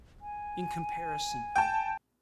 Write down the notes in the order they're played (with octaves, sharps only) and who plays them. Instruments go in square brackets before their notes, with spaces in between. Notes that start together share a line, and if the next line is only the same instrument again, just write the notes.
[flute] G#5
[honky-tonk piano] G5 A5